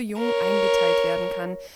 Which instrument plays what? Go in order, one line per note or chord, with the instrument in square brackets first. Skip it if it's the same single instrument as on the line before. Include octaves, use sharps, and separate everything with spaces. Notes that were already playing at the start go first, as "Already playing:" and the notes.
[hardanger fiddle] A#4 C#5